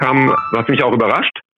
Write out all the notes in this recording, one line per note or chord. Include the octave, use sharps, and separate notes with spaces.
A5
A5
D6
E6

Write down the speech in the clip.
haben, was mich auch überrascht,